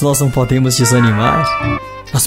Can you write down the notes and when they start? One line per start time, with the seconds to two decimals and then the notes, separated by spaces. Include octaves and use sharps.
0.81 A#4
0.95 A3 C#4 F#4
1.10 E3 A3 D#4
1.22 E5 A#5 D6 E6 A6
1.60 E1 A#1 D5 A5 C#6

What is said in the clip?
nós não podemos desanimar. Nós